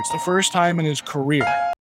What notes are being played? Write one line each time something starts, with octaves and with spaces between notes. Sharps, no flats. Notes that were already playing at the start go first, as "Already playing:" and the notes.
Already playing: A#5
A#5
F5
G#5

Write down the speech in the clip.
It's the first time in his career